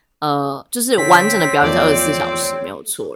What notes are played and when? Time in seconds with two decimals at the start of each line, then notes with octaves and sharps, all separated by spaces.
0.98 D3 C4 C#5 B6
1.62 E2 F3 A3 D5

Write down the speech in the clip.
呃，就是完整的表演是二十四小时，没有错。